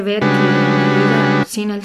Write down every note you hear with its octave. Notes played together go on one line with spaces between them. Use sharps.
C#3 G3 G#3 D4 F#4 B4